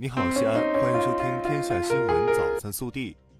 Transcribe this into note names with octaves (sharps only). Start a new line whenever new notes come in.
C4
C#4
D#4
C#4
F4
F4
F4
F4
A#4
G#4
A#4